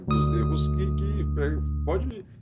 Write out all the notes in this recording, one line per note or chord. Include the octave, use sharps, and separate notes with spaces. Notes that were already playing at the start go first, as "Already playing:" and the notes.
D2 D#6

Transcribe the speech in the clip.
dos erros que, que pode